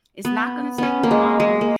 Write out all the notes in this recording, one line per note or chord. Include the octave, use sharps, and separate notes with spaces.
B3
B3 C#4
A#3
G#3
G#3
A#3